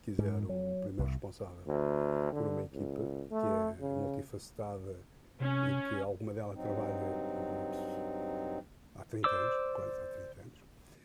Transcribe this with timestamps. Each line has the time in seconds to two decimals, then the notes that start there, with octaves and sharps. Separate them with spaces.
0.18 G#2
0.49 F#3
0.99 C2
1.67 D2
2.32 D3
2.73 C#2
3.32 A3
3.80 C#3
5.40 C3 C#4
6.54 G2 F#3 C4 D#4
9.24 C5 D5 D6 E6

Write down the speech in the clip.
quiser, o primeiro responsável por uma equipa que é multifacetada e que alguma dela trabalha há 30 anos, quase há 30 anos,